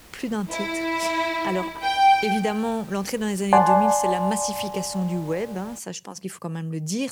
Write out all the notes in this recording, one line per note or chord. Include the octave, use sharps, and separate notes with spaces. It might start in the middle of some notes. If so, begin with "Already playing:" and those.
E4
G5
D5 F#5 G#5 A5 C6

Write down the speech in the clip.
plus d'un titre. Alors, Évidemment, l'entrée dans les années 2000, c'est la massification du web. Hein. Ça, je pense qu'il faut quand même le dire.